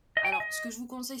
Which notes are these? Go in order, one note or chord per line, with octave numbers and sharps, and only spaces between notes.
D#5
G5
G#5
D#5